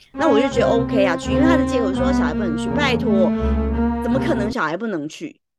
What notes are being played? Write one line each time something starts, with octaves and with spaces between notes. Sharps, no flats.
C#4
C#2 C3 C4
C4
D#2 C#3 C4
C2 C3 B3
A#3
E2 C#3
A3
C#2 C#3
A#3
C#2 C3